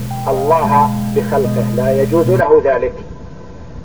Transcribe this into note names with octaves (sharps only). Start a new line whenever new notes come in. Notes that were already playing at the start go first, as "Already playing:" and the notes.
Already playing: B2 G#3
G5
D#5
F5
B2 G#3
B2 G#3 D#5
B2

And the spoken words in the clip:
الله بخلقه. لا يجوز له ذلك.